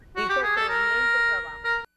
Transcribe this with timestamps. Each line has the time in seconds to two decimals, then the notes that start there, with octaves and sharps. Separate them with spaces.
0.16 F#4
0.29 G4
0.43 G#4
0.56 A4
0.69 A#4
1.65 A#4